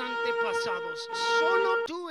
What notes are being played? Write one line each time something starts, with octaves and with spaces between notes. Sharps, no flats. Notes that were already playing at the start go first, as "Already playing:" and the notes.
Already playing: A#4
A#4